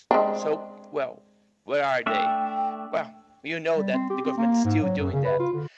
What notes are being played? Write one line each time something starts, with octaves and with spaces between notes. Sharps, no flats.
G#3 C4 D4
A3 D4 E5 G5
G3
C4
G4
C4
A#3
G#2
F#3
F#2
C#3
B4
F4
D3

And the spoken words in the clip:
So, well, where are they? Well, you know that the government is still doing that.